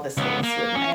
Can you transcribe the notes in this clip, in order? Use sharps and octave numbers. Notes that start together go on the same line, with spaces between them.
C#2 B3
A#3
C#4